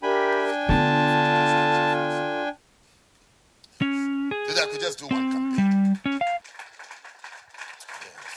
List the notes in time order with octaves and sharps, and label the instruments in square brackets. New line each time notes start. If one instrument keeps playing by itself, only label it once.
[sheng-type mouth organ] D4 G5 G#5 [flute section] G4 A#4 E5 [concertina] B5
[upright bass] D3 B3 [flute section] F4 A4 [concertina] A5
[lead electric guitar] C#4
G#4
C4
G3
C#4
F5